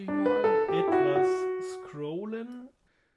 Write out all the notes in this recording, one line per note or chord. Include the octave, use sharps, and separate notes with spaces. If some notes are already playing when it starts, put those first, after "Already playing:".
D4
B4
A4
G4
E4
F#4
F#4